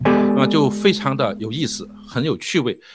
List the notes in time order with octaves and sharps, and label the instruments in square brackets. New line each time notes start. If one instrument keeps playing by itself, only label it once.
[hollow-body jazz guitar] G#3 B3 G4 A4 D5 G#5